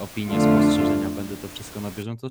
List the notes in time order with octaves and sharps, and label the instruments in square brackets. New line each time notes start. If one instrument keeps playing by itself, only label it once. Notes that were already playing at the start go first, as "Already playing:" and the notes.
[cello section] F2 D3 A3 D4 F4